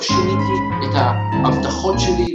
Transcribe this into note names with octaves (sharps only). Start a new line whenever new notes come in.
A#1 G#2 D#3 G#3 C#4 C6
B5
G#2 F3 G#3
A#5
D#2 D3 G3 C4 E4 A5
B1 A#2 G3 A#3 G#5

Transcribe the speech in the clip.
שיניתי את ההבטחות שלי,